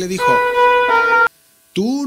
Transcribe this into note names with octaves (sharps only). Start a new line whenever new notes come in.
B4
B4
A#4